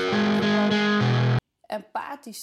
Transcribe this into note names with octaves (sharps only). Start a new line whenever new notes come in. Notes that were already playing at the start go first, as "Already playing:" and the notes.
Already playing: F#4 A#4
G#3
G#3
G#3
B2